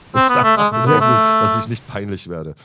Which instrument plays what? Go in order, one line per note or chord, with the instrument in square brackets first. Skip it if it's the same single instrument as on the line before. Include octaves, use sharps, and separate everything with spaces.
[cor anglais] C4
B3
A3
G#3
A3
B3
A3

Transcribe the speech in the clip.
Ich sag, achte Sehr darauf, gut. dass ich nicht peinlich werde.